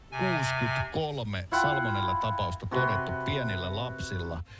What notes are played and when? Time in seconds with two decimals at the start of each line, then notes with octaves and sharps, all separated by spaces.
0.12 C3 G#5
1.52 E4 F4 F#5 G5
2.71 C3 F#4 B4 C6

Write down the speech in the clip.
63 salmonella tapausta todettu pienillä lapsilla.